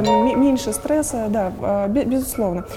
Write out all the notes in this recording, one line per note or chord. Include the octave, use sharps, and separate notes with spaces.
A#4 C#5 F5 A#5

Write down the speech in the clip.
ме- меньше стресса, да, бе- безусловно.